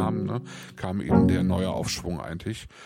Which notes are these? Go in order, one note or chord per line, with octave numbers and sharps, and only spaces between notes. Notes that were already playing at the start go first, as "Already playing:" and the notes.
Already playing: C3 D#3 F#3 C4 F#4
F2 C3 F#3 A#3 C#4